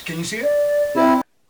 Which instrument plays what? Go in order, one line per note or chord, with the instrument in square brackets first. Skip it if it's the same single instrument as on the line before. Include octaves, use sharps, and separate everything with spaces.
[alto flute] D5
[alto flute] C4 [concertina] E4